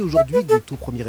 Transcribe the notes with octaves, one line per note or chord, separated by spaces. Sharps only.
E5
B4
A4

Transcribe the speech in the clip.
aujourd'hui du tout premier